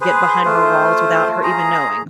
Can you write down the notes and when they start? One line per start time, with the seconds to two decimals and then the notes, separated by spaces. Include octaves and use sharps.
0.01 G#4 B4 C5
0.45 A3 F4 C5
1.44 G#4 A#5